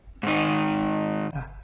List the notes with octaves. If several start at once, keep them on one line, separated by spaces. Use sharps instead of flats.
G#2 D#3 D#4